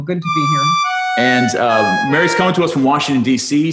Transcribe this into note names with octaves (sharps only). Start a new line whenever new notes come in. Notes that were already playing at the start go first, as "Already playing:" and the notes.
D6
F#5
G#5
A#4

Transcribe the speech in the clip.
Good to be here. And uh, Mary's coming to us from Washington D.C.